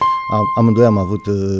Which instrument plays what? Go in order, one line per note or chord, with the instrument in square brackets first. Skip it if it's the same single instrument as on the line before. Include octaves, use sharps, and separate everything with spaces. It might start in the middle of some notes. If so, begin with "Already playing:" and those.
[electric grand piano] C6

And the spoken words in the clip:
Am, amândoi am avut